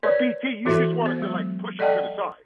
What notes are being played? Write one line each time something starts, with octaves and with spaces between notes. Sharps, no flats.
A#4 B4 C#5 D5
E3 E4 F#4 A4 C5 E5
B3 C5
F#3 G#3
A4 D5 D#5 F#5 G5 A5